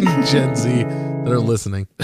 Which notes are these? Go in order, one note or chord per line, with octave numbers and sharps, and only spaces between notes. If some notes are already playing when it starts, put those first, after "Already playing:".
C#3 E3 D#4 A4 A#5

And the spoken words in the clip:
Gen Z that are listening,